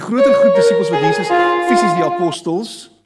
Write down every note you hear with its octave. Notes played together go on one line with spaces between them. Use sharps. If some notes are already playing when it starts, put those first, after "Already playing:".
C#5
A#4
G#4
F4
F4